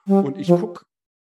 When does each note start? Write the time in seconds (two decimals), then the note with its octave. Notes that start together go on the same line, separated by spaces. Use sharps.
0.08 G3
0.47 F3